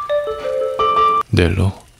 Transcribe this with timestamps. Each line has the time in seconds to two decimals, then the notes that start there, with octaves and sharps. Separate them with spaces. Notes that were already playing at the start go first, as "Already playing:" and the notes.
Already playing: D6
0.10 D5
0.27 A4
0.44 C5
0.61 A4
0.79 A4 D6
0.96 A4 D6